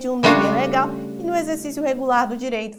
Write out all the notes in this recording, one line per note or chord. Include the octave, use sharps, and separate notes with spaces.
C#3 G3 A3 D4 F4 F#4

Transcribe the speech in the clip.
de um dever legal e no exercício regular do direito.